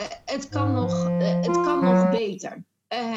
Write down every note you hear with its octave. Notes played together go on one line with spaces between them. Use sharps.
G#2
F3
F4
F#3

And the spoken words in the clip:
het, kan nog, het kan nog beter.